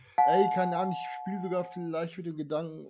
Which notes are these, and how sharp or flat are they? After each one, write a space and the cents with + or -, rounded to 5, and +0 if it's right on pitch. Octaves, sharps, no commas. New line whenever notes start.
F#5 -30 A5 -40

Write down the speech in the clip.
ey, keine Ahnung, ich spiele sogar vielleicht mit dem Gedanken,